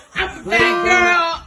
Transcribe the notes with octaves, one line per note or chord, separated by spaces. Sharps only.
F4 D#5 D6 G6